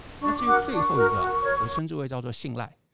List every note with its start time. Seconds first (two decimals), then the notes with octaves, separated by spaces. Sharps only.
0.21 D4 C#6
0.37 D6
0.45 F#4 A#4
0.70 D4 C#6
0.94 F#4 A#4
1.18 F#4
1.42 A#4 C#5